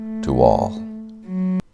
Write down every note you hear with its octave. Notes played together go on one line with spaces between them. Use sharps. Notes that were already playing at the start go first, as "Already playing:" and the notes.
Already playing: A3
F#3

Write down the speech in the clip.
to all.